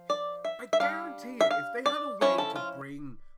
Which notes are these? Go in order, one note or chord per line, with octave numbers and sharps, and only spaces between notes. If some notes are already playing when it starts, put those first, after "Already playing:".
Already playing: F3
D5
E5
E5
G3 D4 F5
E5
F5
D5
F3 C#4 E4 C#5
A4
F4